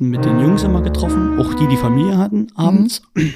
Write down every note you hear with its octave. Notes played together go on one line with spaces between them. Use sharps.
C3 D#3
D2
D#4
B3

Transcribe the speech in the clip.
mit den Jungs immer getroffen, auch die, die Familie hatten, abends, mhm.